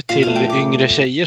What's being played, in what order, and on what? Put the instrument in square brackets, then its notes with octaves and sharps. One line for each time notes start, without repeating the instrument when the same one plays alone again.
[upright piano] A#2 [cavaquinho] F5
[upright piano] A3 [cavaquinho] F5
[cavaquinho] G5
[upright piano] A3 [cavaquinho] D6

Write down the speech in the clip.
till yngre tjejer